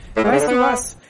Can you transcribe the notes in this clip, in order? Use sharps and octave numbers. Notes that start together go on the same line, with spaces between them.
A2
G#2
C#3
D3
B3